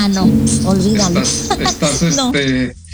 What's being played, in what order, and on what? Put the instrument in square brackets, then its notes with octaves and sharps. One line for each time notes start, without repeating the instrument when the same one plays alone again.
[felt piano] F#1 D2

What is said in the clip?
Ah, no, olvídalo. Estás, este,